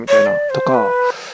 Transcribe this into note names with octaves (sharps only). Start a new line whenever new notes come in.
C#5
D5
C5
B4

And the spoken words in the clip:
みたいな、とか、だか